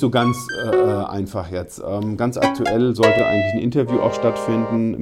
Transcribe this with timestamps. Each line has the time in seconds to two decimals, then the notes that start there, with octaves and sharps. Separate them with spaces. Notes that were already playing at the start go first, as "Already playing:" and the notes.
0.22 C#6
0.49 G6
0.73 F#4
2.42 C#4 G5 B5
2.65 F5 G#5
3.03 A#4 C#5 E5 B5
3.87 G#3 G4 A#4 C5 D5 A#5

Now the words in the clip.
so ganz äh, äh einfach jetzt. Ähm, ganz aktuell sollte eigentlich ein Interview auch stattfinden